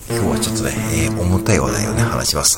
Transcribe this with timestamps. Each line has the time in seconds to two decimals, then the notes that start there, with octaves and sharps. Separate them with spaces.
0.10 A#2
0.32 A2
0.77 A2
1.00 A2
1.67 G#2
1.83 A2
1.97 A#2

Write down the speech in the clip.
今日はちょっとね、えー、重たい話題をね、話します。